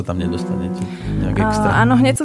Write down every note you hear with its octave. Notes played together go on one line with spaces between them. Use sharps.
F3 F#3 B3
G#1
A#2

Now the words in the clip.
tam nedostanete nejak extra? Áno, hneď